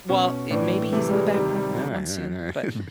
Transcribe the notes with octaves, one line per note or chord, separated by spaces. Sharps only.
B2 C#4
A2 E3 D4
C3 E3 A3
G3
G#3
C3 D#3 G3
G3